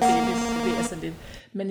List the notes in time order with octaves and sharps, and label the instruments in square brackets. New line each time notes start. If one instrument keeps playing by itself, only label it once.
[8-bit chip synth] A#3 [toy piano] F#5